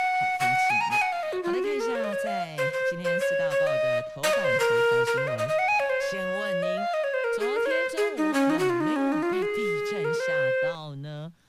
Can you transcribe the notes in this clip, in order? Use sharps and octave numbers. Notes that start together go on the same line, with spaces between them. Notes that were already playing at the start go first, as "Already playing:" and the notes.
Already playing: F#5
F#5
G#5
A#5
G#5
F#5
F5
D#5
F#4
F4
F#4
G#4
A#4
C#5
D#5
C#5
F5
C5
C5
C5
C#5
C#5
D#5
D#5
C#5
C5
A#4
A#4
C5
D#5
D#5
D#5
F#5
G#5
C#5
C5
C#5
D#5
F5
D#5
C#5
C5
A#4
G#4
A#4
C#5
C5
G#4
D#4
C#4
D#4
F#4
F4
D#4
C#4
D#4
F4
F#4
G#4
A#4
C5